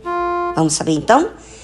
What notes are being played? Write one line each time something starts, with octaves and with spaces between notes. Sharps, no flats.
F4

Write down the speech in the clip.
Vamos saber então?